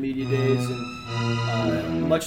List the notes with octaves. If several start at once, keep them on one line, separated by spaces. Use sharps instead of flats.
B2 D#6
E6
A#2 B5 D#6 F6
E2 E3